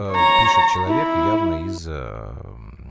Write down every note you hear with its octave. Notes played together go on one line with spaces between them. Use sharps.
C#5 A#5
E4